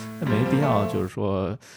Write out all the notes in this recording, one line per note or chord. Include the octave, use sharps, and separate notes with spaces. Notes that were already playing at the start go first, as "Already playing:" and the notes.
Already playing: A2
A#2 F3 G3
C4
A#3
A3